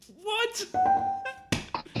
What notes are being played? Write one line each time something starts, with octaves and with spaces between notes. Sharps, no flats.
F#5
G5
G5